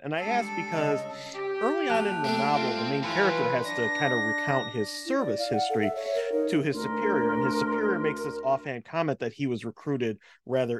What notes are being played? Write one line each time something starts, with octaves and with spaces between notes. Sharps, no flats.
G3 G#3 D4 A4 A5
C#3 C#4 D#5
G4
A#1 F4 A5 F#6
A3 D4 G4 A4
C4 F4
E3 F#3 F4 B4
D4 A#6
E4
D5
F5
F#5
A4
E5
C#5
A#4
D#4
D2 D4 A#4 C6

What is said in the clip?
And I ask because early on in the novel, the main character has to kind of recount his service history to his superior, and his superior makes this offhand comment that he was recruited rather